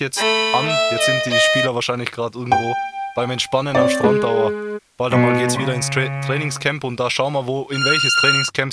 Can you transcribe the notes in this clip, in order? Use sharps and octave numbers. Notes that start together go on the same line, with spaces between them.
A3 B5
E5
D#5
D#5
G5
C4 C#5 D5
G#3
B2
C#3
F6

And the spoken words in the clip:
jetzt an. Jetzt sind die Spieler wahrscheinlich gerade irgendwo beim Entspannen am Strand, aber bald einmal geht es wieder ins Tra Trainingscamp und da schauen wir, wo in welches Trainingscamp